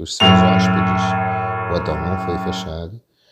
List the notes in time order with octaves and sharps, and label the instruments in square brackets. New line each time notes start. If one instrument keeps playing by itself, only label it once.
[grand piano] F#2 A2 F7